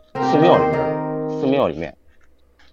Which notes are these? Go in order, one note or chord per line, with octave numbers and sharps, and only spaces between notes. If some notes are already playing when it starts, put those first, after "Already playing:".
C4 A#4
G4
A#4
D#3
D#5
C4 C5
D#3 A#4